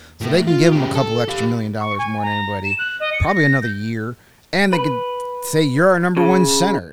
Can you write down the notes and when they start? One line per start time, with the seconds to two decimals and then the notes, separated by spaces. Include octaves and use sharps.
0.21 A2 A3
0.47 F4
0.72 C#3 G4
0.96 A4
1.29 G4 F5
1.80 C#6
1.99 G#5
2.22 A#5
2.64 E7
2.79 F#6
3.00 D#5
3.13 C#7
3.27 A#6
3.62 G6
4.73 B4
6.17 C#3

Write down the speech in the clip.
so they can give him a couple extra million dollars more than anybody. Probably another year, and they can say you're our number one center.